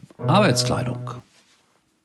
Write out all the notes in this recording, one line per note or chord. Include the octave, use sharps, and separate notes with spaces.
B2